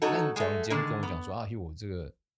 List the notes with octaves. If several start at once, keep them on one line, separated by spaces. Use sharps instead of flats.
F#3 D#4 F#4 A4
G#3 A3
D3 D#3 G#3
B3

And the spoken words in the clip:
嗯、那假如你今天跟我讲说啊，嘿我这个